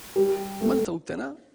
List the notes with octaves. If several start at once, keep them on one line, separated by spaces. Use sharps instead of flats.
G3
A3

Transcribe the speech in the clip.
מה זה טעות קטנה?